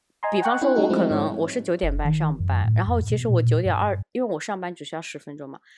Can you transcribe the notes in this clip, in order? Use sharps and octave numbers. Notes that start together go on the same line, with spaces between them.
D#5 G#5 A#5 C6
F#5 G5 C#6 F#6
C4 D4 E4
G3 A3 C#4 D#4 F#4 A4
F3 G#3 C4 E4
G#2 C#5
F#1
D#3
F#2
A2
F2
B2
A#2
G2